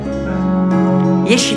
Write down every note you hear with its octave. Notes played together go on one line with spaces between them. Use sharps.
F#3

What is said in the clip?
Jeśli